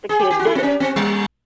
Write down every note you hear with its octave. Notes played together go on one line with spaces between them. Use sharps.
G#4
G4
G4
F#4
E4
C4
C#4
C4
G3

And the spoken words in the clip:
the kid dead.